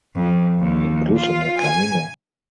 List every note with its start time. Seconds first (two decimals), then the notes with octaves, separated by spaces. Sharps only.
0.15 F2
0.59 D#2
1.18 F4
1.57 G#5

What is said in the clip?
Incluso en el camino,